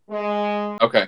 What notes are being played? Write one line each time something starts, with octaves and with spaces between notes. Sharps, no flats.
G#3